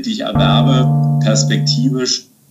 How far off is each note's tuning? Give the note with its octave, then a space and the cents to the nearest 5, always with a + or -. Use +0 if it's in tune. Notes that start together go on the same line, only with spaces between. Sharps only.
D3 +0 A#3 +0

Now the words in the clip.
die ich erwerbe, perspektivisch